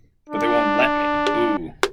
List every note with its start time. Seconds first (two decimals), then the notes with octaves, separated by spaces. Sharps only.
0.30 D4